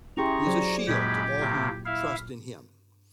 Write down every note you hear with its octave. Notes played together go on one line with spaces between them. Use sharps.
C#4 E4 G4 G#4 G5 A#5 C6 C#6
F#3 G#4 C5 D5
F#2 A#2 G#3 G4 B5 G#6
A2 C3 A#3
E4 E5 F5 F6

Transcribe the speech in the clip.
He is a shield to all who trust in him.